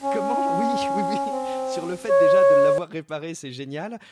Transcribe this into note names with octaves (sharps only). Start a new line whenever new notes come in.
C#4
C4
C#5